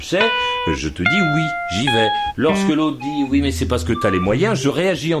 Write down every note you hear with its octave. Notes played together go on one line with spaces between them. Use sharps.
B4
F5
G#5
G3
G#5
E2
D6
C3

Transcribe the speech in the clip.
sais, je te dis oui, j'y vais. Lorsque l'autre dit oui, mais c'est parce que tu as les moyens, je réagis en